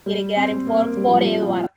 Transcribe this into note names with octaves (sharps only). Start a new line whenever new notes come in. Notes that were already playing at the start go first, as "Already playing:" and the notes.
G3
C4
A#3
G3
F3
G3
F3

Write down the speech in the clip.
quiere quedar en Forks por Edward.